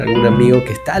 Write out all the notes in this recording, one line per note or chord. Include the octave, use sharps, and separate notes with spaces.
A#4
G#3 B4
C#3